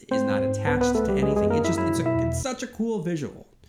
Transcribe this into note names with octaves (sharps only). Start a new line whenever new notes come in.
A3 C4 C5
G#2
G#2
C2 B3 B4
C2 B3 B4
A3 A4
C2 G3 G4
F#3 G#3 G#4
F#2 G#3 G#4
A#3 A#4
F#2
E4 E5
F#3 E4 E5
B2
E4 E5
E2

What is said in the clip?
is not attached to anything. It just it's a it's such a cool visual.